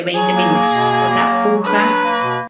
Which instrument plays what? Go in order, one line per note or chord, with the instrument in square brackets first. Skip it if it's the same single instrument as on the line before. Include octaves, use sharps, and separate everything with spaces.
[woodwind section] F#3 [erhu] G#4
[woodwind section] A#3
A#3
B2
A#3
A#3
F#3
F#3
[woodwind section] D4 [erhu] B4
[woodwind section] F#3
A#3
B2